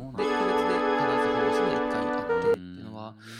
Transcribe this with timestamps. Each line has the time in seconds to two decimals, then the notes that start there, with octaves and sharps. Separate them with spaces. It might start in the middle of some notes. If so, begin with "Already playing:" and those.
0.18 B3 D4 G#4 A4 G#6
2.29 A#4